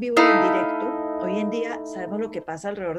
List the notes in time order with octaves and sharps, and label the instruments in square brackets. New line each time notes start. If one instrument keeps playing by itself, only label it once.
[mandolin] A3 D#4 E4 F5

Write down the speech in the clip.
vivo y en directo. Hoy en día sabemos lo que pasa alrededor